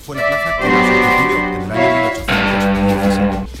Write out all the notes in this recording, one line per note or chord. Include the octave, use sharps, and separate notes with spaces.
D5 E5
F#3 B3 D4 F#4 G4 C5
E4 F#4 C#5 E5 F5
B1 G2